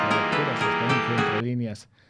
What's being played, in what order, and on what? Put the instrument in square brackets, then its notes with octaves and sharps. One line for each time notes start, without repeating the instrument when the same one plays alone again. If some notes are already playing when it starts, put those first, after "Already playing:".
Already playing: [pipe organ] E3 G3 A#3 [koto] D#4 F4
[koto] G#4 A#4
A4 B4
G#4 A#4
G4 A4
F#4 G#4